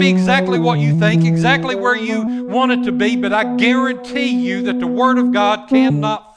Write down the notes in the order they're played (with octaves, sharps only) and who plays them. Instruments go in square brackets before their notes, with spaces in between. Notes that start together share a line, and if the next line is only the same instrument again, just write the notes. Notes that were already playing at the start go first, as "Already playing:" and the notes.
Already playing: [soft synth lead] F#3
F#3
E3
D3
E3
E3
G3
A3
A3
B3
B3
C4
D3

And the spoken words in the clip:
be exactly what you think, exactly where you want it to be, but I guarantee you that the Word of God cannot